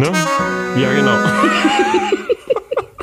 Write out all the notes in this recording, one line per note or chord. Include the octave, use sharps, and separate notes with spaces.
D#4
C#4
F#3 B3
G#3